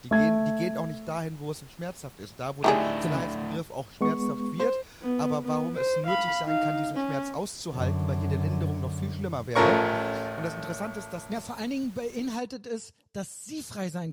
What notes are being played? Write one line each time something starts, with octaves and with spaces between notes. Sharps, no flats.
A3 G#6
D2 A2 D#3 G3 D4 E4 G#4
G#3 B3 C#6
C5
B3
B3
C5
F5 B5
D#4 F5
C#4
F#2 D3
A1 F3 A3 C#4 A#4 C#6